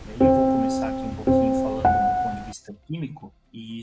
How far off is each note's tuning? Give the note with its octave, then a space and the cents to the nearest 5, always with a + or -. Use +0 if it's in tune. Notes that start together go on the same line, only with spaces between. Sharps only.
C4 +15
C4 +10
F#5 -15